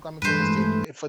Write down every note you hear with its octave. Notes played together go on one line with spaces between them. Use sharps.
G2 E3 G#3 A3 B4 C5